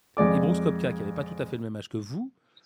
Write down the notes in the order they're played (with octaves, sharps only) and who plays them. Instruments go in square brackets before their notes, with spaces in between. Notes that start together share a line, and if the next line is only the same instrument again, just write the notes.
[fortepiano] F2 G#3 D5 D6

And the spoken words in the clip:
et Brooks Kopka, qui n'avait pas tout à fait le même âge que vous,